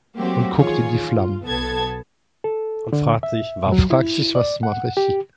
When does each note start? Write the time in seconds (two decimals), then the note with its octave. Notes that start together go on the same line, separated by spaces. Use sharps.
0.18 F#3 A3 A#3 C4 F#4 G4
0.55 D#3 E3 F4 G#4 C#5
1.03 F4
1.43 B1 B3 A4 A5 G#6
2.44 A4
2.93 D3
3.23 E5
3.72 F#3
3.90 E4
4.35 D5
4.63 F#5
4.97 G4